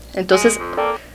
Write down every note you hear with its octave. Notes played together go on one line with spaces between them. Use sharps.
G#3
F2
A#3 A4 D5 G5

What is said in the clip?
Entonces,